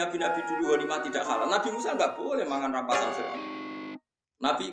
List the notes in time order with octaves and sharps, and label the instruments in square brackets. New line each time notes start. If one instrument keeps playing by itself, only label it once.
[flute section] A#4 G#5
F#4 F#6
D4 A4 A5 C6
A#5
[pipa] G3 G#4 C#5 [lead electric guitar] F5 F#5
[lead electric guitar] C4 D#4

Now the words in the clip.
nabi-nabi dulu ghanimah tidak halal? Nabi Musa nggak boleh makan rampasan Fir'aun. Nabi